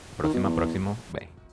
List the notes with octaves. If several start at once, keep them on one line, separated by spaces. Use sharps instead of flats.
D#3
B2
E2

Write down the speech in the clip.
próxima, próximo. Ve,